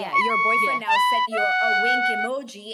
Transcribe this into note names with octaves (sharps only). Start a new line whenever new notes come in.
C#6
B5
C#6
A5
B5
E5
F#5